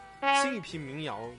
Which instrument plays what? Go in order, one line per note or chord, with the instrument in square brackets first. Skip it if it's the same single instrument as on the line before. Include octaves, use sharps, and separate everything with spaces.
[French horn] C#4